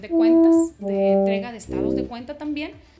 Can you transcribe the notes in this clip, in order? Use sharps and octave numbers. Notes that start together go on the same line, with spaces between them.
E4
G3
C2